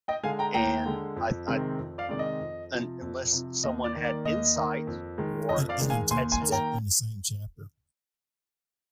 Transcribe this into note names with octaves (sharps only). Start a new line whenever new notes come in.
D#5 G5
D3 G#3 F5 G#5
G5 A#5
D#2 G5 A#5
D3 G#3
F2
C3 D#3 G#3 C4
F2
D5 F5
C3 D#3 G#3 C4 D5
D#5
F2
C3 F3
F2
C3 F3
D#2 D#5
D5
D#3 A#3
D5
D#2 D#5
D#3 A#3
F2
D#3 G#3
F2 D#5
D5 F5
D#3 G#3
F5 G#5
D#2 G#5 C6
G#5 C6
D#3 A#3
G5 A#5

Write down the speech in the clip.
and I, I un, unless someone had insight or it, it interprets it in the same chapter.